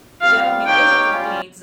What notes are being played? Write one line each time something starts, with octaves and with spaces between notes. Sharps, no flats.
G3 C4 F4 F5
D#4 G4 C#5 F5 G5
G3 C#4 F4